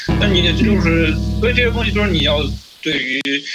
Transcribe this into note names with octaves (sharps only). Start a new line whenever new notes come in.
C2 G#2 E3